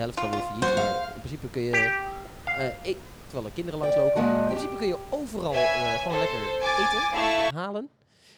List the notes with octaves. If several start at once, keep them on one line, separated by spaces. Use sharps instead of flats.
F4
F4
F#4 C5
F5
G4
F5
D5 G5
A#2 F#3 G#3 F#4 D#5 A5
G4 G5
B4 C#5 E5 G#5
A4 C5
G#5 D6 A6
A3 E4 E5 F5 A5 C#6